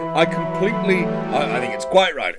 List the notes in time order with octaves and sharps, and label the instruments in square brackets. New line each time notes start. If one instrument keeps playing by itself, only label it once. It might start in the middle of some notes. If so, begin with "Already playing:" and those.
Already playing: [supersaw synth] E3 [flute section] B4 E5 B5
[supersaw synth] F#3
A3
G3
F#4
[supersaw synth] G4 [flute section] C5 E5 B5